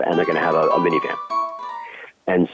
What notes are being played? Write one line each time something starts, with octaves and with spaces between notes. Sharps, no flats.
G4 G5
C#6
B5
B4 D5
C#6
C#6
G4 B5
C#6
B4 D5
D6
E4 C#6
B4 D5
A#5